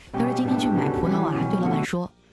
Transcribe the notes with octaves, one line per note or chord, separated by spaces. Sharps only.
B2 G3 C#4 G4
A2 G3 B3 D4 G4
C#3 G3 C#4 F#4 A4
E3 G3 C#4 G4
B2 F#3 C#4
D3 A3 D4 F#4